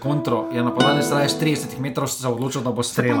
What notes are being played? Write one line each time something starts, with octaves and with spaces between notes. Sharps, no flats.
E4
D#2 A3 B3 F#5